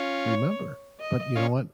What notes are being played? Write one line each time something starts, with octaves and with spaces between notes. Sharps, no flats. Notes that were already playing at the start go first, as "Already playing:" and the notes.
Already playing: C#4 F4
C#5
D#5
C#4 F4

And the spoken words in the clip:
remember. But you know what?